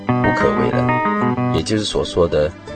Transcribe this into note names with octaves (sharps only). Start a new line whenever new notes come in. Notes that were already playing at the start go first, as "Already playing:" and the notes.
B2
D#4
G#3
B2
B2
D#4
G#3
B2
B2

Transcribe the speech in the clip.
无可为了，也就是所说的，